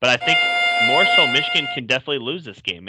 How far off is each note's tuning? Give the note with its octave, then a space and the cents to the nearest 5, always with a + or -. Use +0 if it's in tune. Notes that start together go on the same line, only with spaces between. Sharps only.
F5 +10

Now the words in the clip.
But I think more so, Michigan can definitely lose this game.